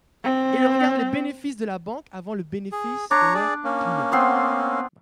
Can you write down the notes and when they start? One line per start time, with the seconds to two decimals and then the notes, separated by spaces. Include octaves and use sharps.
0.24 C4
2.72 G#4
3.11 D4 C#5 A#5
3.34 G#4 D5
3.64 A#3 C#4
4.12 B3 C4 C6